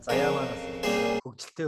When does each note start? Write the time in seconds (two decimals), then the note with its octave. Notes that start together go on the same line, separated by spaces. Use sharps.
0.09 F2 C#3 F3 A#4 C#5
0.83 A#2 G3 C#4 G#4 C5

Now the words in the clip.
заяа маань бас их хөгжилтэй